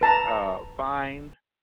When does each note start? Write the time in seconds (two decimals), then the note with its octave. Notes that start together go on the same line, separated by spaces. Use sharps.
0.01 B4 A5 A#5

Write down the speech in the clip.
uh, find